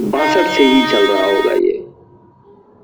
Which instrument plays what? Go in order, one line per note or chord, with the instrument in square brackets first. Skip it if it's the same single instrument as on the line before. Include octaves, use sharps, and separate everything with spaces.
[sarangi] D#4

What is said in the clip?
बासठ से ही चल रहा होगा ये।